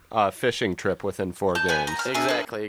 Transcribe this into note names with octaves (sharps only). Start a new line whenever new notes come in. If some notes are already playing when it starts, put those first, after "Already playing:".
A5 G6
B3 B4 G#5
A#5
F6
D4 G#4 E5 G#5
G#4 A4 B4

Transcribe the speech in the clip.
a fishing trip within four games. Exactly.